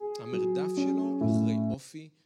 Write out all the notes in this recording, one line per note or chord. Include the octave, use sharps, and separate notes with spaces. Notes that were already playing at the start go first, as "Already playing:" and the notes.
Already playing: G#4
F#3
C#4
A2